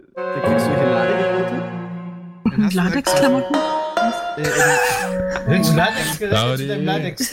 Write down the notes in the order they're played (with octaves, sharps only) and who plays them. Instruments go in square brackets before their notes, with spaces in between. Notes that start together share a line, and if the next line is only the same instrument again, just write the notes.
[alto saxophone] F#3 [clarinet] C5
[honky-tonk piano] A#2 C#5 [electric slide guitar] F3
[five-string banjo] F#3
D#4
F5
[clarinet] B4
F#3
A3
A5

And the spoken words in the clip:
dann kriegst du solche Ladegeräte. Halt Latex-Klamotten? Was? Äh, äh, Und-. Latex